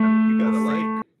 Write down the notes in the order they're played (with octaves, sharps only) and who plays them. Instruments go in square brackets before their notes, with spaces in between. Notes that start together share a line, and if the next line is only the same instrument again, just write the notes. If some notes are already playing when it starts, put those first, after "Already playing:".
Already playing: [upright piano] A3